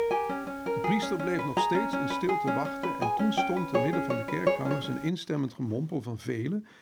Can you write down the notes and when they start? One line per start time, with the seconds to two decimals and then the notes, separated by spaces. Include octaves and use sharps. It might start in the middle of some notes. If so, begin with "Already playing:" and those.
Already playing: A#4
0.11 G4 G#5
0.29 C#4
0.47 C#4
0.66 A#4
0.84 G#4
1.02 C#4
1.19 C#4
1.39 B4
1.57 G#4 A#5
1.75 C#4
1.93 C#4
2.10 B4
2.29 G#4
2.47 C#4
2.65 C#4
2.83 B4
3.01 G#4 G#5
3.19 C#4
3.37 C#4 G5
3.56 B4
3.74 G#4 C#5
3.93 C#4
4.10 C#4 C#5
4.28 B4
4.47 G#4 C#5
4.65 C#4
4.71 C#5
4.84 C#4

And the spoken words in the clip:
De priester bleef nog steeds in stilte wachten en toen stond te midden van de kerkgangers een instemmend gemompel van velen